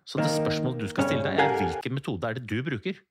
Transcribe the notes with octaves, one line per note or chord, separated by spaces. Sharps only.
D#3 A#3
G2 C#3 C#4
G4 A4 A#4 F5 F#5 G#5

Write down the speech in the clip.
Så det spørsmålet du skal stille deg, er hvilken metode er det du bruker.